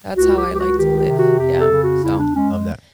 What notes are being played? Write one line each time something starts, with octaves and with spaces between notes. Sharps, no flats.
C#2 F#4
G4
C#2
G4
F#4
D#3 G4
G4
C3
F#4
F2 G4
A4
C#3
F#4
E2 E4
D4
G#3 C#4